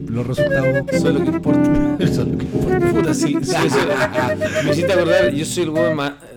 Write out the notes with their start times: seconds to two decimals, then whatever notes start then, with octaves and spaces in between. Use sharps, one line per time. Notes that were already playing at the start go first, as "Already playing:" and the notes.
Already playing: D2 C#3 F3
0.37 D2 C#3 F3 D5
0.49 C#5
0.62 C5
0.73 C#5
0.88 C#5
0.92 F2 C3 E3 G3 C5
1.05 B4
1.18 F4
1.25 D#4
1.32 E4
1.45 F2 C3 E3 G3 D4
1.99 E1 D2 C3 F3 G#3
2.52 E1 D2 C3 F3 G#3
2.68 F#4
2.80 F4
2.94 E4
3.06 C#3 F#3 B3 D#4
3.20 E4
3.33 E4
3.47 F#4
3.61 C#3 F#3 B3 G4
3.73 G#4
3.88 D5
4.00 D#5
4.14 G2 E3 A3 C#4 F#4 D#5
4.27 D#5
4.40 D#5
4.55 D#5
4.67 G2 E3 A3 C#4 F#4 D5
4.81 C5
4.95 C#5
5.07 D5
5.22 C2 A#2 G3 B3
5.75 A#2 G3 B3 D#5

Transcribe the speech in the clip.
Los resultados es lo que importa. es lo que importa. Puta, si, si eso, me hiciste acordar, yo soy el weón más.